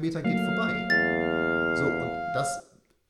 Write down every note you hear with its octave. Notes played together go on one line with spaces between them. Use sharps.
F#3 A3 A#3 F5
E2 A6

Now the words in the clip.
Meter geht vorbei. So, und das